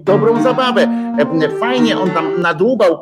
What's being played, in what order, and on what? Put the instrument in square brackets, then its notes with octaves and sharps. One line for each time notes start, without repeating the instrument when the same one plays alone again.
[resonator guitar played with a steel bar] D3 [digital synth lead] A#3
[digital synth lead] A3
[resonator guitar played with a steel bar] D#3 [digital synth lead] A#3
[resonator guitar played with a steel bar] F#3
[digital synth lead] A#3
C4
A4
G4
[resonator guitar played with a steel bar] D#3 [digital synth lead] A#4
[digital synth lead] A4
[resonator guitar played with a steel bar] F#3 [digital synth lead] A4
[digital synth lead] G4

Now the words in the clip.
dobrą zabawę. Fajnie on tam nadłubał